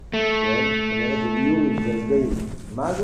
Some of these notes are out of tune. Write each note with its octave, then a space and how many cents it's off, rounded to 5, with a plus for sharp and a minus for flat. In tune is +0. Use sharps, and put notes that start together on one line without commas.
A3 -15